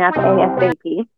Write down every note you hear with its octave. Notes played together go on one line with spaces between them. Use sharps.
D#4
C2 C4
C3 B3